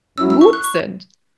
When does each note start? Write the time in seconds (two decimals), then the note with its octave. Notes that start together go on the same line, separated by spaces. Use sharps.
0.18 F#2 F#3 C#4 E4 E6
0.30 E6
0.41 C#6
0.53 F#6
0.64 C#6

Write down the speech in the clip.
gut sind,